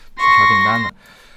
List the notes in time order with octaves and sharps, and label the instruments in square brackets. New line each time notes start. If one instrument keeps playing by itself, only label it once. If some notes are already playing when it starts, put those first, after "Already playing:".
[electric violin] C6 A#6 [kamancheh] C#6